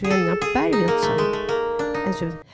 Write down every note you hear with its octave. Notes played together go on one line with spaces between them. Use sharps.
G#4
A4
G#4
D#4
A#3
A3
G#3
A3
A#3
D4
D#4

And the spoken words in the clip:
u hen nabij wilt zijn en ze